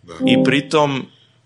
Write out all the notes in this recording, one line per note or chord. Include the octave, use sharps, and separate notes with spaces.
D#3 G3 C4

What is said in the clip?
i pritom